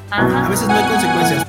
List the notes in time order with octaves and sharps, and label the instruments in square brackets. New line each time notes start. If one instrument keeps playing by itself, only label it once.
[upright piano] C2 B2 F#3
[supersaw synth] F#5 G#5
[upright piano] E3 A3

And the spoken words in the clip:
Ajá. A veces no hay consecuencias.